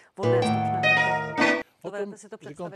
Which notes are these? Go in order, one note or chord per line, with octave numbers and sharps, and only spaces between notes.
A#2 D#4 F4 B4
D#2 A2 F#5 G5
D#5
A#4
A#3 B3 D4 E4